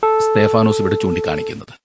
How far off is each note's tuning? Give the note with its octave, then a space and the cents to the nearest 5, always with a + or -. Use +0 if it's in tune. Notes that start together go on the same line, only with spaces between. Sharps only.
A4 -5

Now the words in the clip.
സ്തേഫാനോസ് ഇവിടെ ചൂണ്ടിക്കാണിക്കുന്നത്.